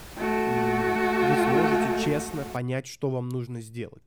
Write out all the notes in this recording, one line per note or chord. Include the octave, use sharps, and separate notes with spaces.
A3 F#4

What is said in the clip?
вы сможете честно понять, что вам нужно сделать.